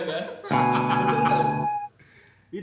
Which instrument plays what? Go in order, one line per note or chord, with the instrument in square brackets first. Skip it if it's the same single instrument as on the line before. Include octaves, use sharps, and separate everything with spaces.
[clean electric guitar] D2 B2 [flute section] G#5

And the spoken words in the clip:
kan. Betul enggak? itu